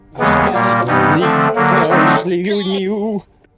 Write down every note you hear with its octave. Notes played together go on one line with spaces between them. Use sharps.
D#2 C#3 E3 G#3 B3
A#2 G3 A#3
G2 E3 G3 B3 D#4
D3 F3 A3 C4
D3 F#3 A#3
D3 F#3 A3 C4 D#4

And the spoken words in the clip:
Oui, mate. Dans mon livre. Ah, je l'ai eu, il est où?